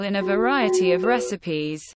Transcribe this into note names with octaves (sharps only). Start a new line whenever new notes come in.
F#4
F#4
B4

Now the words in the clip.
in a variety of recipes,